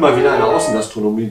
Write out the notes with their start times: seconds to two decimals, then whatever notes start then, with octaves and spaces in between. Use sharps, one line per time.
0.05 F#4
0.20 G#4
0.35 A4
0.50 D#5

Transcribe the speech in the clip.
mal wieder in der Außengastronomie